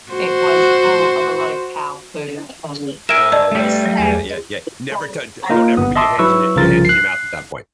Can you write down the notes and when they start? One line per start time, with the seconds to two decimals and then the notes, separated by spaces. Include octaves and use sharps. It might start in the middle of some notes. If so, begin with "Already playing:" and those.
0.12 F#4 C5
3.09 A#4 E5 G#5 D7 E7
3.32 D5 D#5 A5 E6
3.52 G3 A3
3.86 F#3
3.99 E2 G#4
5.50 A#3 D#4 F4 A#4
5.77 G1 B3 D#6
5.95 D#5 E5 A5 C6 D6 D#6
6.19 F#3 E4 B4 C#6 E6
6.56 C2 C#3 F3 F4 A#4 A6
6.85 F#6 C7